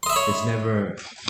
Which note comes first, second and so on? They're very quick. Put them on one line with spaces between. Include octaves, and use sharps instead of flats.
C6 D#5 E5 B5 C#5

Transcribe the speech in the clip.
it's never